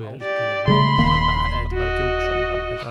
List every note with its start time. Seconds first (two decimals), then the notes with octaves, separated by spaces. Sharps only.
0.22 G4 D5
0.68 C#3 G3 A3 B5 C6
0.98 D#1 D#3 A#3
1.74 F#4 D#5